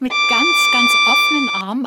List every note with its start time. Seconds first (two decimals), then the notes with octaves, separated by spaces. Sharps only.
0.12 D6